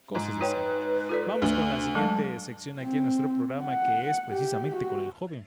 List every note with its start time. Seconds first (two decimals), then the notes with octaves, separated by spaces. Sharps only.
0.15 G#2 D#4
0.41 F#4 B4 C#5 G5
1.09 F4 A4 D5
1.42 D2
1.95 F#3 G#3 A4 A5
2.82 C4
3.64 F#5
4.30 G4
4.76 F#4